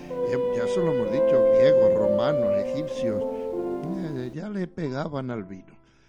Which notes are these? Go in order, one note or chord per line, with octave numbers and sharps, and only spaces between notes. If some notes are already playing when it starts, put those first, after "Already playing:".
Already playing: D3 F3 C4
B4
B2 G3 B3
E3 A3 C4 C5
C3 F3 A3 C4
D5
B2 B3
C5
B2 A3 C4 C5
A4
D3 G3 C4 F4
E4